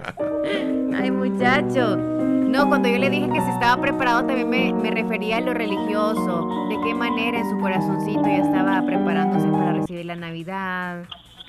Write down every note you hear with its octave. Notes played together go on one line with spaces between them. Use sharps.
D#4 D5
C4
G3
B2
D#4
C4
G3 G#5
B2
A#5
F#3 A5
D#4
A#3
F#3
F#3
D#4
B5
A#3 A#5
F#3 C6
A#5
D4 B5
B5
C6
B3
B5
B5
G3 A#5
A5
D#3 G#5
A5
D4 A5
G#5
G5
G#5
B3
G3 G5
F#5
D#3 G5
G#5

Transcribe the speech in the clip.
Ay, muchacho. No, cuando yo le dije que si estaba preparado también me, me refería a lo religioso. De qué manera en su corazoncito ya estaba preparándose para recibir la Navidad.